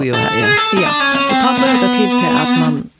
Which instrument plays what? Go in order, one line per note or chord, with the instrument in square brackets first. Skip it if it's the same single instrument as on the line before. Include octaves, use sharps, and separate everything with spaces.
[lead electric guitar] A4
G#4
A4
D#4
D4
C#4
C#4
C4
B3
B3
C4
B3